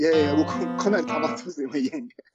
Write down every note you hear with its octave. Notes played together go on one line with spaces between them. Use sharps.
G2 F3
B3
A#2 A3 D4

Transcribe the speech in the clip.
いやいや、僕もかなり溜まってますよ、今家に。